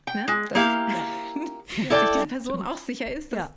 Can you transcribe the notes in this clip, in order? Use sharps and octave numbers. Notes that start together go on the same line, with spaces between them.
G5
G#3
A#3 E4 G4 F5
E4 A4 D5 G5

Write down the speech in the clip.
ne? dass Ja, sich diese ja, Person auch sicher ist, dass, Ja.